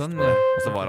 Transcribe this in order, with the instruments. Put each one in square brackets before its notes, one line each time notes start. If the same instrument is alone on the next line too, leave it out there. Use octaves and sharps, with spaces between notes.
[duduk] C5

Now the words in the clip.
sånn, på det. Og så var